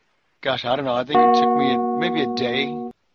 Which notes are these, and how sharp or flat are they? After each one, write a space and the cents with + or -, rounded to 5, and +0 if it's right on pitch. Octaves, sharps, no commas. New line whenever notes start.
A#3 +30 F#4 -15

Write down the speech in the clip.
gosh, I don't know. I think it took me a, maybe a day